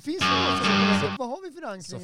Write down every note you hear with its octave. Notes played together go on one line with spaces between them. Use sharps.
F#2
G2